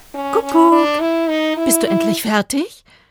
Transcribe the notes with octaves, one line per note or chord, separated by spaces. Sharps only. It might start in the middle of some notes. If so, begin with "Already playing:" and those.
C#4
C#4
D4
E4
D#4
E4
E4